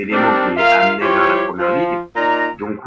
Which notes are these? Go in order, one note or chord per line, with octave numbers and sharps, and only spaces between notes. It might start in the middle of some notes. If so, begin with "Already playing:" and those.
D#3 G3 C4 D4
F4 A#4 E5 F5
F3 G3 E4 G4 C#5
F3
A#2 D#4 D5 A#5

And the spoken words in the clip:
éléments qui amenaient vers la première ligue. Donc